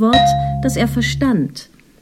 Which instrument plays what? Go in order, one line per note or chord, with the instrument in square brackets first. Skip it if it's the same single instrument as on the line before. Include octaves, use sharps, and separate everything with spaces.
[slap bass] C#2 G#3 [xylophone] F5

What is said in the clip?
Wort, das er verstand,